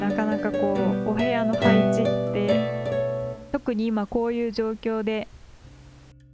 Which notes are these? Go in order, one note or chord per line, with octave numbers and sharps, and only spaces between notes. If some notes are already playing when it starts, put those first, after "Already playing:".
Already playing: D3 G3 B3
D5
D5
C#5
B2 G3 B3 D5
E5
D5
B2 G3 B3 E5
D5
B2 A3 D5
D5
C#5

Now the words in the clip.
なかなかこう、お部屋の配置って、特に今こういう状況で、